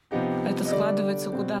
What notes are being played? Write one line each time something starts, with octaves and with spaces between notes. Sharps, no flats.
C3 F3 B3 D#4 G4
D#5
D3 G3 D4 D5
B2 G3 C4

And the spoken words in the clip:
Это складывается куда?